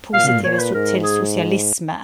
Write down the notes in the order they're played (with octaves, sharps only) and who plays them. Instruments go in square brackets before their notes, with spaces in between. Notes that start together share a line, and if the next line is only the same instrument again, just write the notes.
[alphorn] A#2 [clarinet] F5
[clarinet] F5
[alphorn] A#2 [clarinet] C#5
[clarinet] C#5
B4
[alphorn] G#2 [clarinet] A#4
[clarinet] G#4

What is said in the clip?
positive mm. til sosialisme